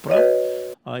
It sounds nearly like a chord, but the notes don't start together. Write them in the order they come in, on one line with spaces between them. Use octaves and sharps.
C#5 D#5 F#4 B4